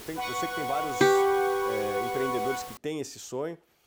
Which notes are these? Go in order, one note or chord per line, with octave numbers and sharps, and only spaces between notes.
B4 F#5 C#6
G4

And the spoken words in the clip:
Tem, eu sei que tem vários é, empreendedores que têm esse sonho.